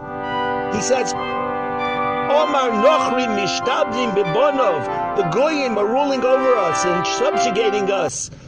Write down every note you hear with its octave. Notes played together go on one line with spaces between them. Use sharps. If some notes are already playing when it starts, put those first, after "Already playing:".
Already playing: B3 D4 G4
B4 B5
B3 D4 G4 C5 C6
D5 D6
C4 F4 C5 C6
C5 C6
G3 D4 G4 C5 C6
C5 C6
D5 D6
B4 B5
G3 C4 F4 A4 A5
F4 F5
G4
C4 E4 G4
C4 C5
D4 D5
C4 F4 G4 F5
G4 G5